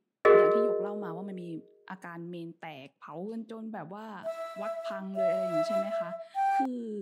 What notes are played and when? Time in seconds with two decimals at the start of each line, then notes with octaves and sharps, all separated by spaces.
0.25 F#4 G#4 A#4 D#5
4.24 E5
5.16 E5
6.35 G5